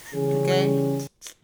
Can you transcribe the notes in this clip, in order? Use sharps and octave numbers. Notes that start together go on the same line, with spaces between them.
C#3 E3 G3 C#4 G#4